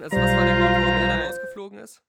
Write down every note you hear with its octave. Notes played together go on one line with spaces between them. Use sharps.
B1 G3 F4 C5 A#5